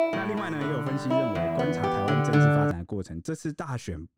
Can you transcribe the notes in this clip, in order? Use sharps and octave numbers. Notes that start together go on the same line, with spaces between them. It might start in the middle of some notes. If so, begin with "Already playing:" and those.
Already playing: E4
A2
A2
D3
G3
E4
E2
B3
G4
D3
D3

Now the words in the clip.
那另外呢，也有分析认为，观察台湾政治发展的过程，这次大选